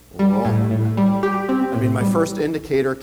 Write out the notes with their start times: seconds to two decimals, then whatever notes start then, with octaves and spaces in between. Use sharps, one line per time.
0.19 G3
0.45 A2
0.71 A2
0.97 G3
1.23 G4
1.49 C4
1.75 A2
2.01 G3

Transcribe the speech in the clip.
wrong. I mean, my first indicator